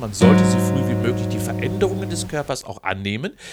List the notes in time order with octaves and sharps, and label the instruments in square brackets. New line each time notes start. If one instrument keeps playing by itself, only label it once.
[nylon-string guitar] G#2 F#3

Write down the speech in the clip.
Man sollte so früh wie möglich die Veränderungen des Körpers auch annehmen.